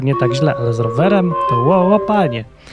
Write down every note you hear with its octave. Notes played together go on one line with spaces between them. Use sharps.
F4 C#6
C#5
C#5
A#4
A#4 C#6
F4 D6
F4 C#6
C#5 C6
G4 C6
G4
D5
G4
D5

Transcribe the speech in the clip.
nie tak źle, ale z rowerem to ło, ło panie.